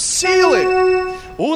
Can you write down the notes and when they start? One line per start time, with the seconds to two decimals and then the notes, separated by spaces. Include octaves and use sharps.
0.20 F#4 E7